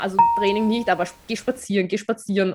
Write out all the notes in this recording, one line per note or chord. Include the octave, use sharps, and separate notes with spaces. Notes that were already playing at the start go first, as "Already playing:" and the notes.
A#5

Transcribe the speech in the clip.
also Training nicht, aber geh spazieren, geh spazieren.